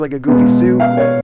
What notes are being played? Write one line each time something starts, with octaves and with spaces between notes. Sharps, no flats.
B2 G#3 B3
F5
C#5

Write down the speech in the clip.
like a goofy suit,